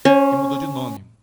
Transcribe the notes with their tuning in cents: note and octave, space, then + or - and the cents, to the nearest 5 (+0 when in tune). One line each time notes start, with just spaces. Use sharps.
C#4 +0 C5 +45